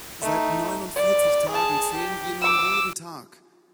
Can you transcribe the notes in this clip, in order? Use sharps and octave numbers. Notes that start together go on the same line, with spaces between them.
A3 D#4
D5
G#4 A5
G4
D6 E6